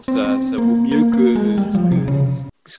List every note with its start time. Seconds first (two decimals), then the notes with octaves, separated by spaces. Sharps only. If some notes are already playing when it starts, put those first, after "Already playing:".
0.08 C4
0.25 C4
0.58 A#3
0.91 A#3
1.13 A#3
1.36 G#3
1.58 G3
1.75 F3
1.92 C3
2.08 C#3